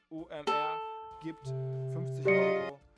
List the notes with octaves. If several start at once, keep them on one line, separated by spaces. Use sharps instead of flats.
A4
C3
F#3 F4 G4 D5 D#5 C#7